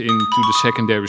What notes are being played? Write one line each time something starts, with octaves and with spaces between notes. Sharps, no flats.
D#6
D#6
B5
C#6
D#6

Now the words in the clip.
into the secondary